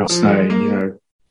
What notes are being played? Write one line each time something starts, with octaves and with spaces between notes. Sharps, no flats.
F3
G#3
A#3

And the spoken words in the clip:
up and say, you know,